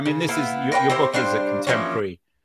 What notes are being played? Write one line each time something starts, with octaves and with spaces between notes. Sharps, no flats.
C#3
A#3 B3 E4 F5
A#4 B4 C#5 G5
C4 E4 G4 C5
G3 D4 C5 F5
E3 F3 A#3 C#4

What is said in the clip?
mean, this is your, your book is a contemporary